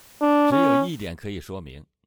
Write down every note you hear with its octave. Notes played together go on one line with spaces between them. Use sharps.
D4
C#4